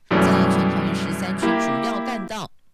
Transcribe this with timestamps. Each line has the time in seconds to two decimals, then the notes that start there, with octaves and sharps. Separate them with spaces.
0.11 F#2 B2 E3 G3 A3 C#4
1.42 A#3 E4 G4